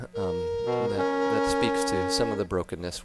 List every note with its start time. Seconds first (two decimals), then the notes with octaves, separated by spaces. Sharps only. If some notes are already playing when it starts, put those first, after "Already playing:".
0.14 A#4
0.66 B2
0.98 C#4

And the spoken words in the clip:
um, that, that speaks to some of the brokenness